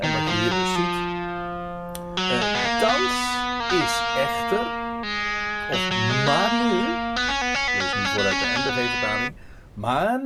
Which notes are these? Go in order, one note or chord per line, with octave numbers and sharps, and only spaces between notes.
D#3
F3
F#3
F3
F#3
G#3
B3
A#3
B3
A#3
B3
A#3
G#3
F#3
F#3
G#3
A#3
B3
C#4
B3
C#4
B3
C#4
B3
C#4
B3
C#4
B3
C#4
B3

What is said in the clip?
en wat je hier dus ziet. thans is echter, of maar nu, ik lees nu vooruit de MBG-vertaling, maar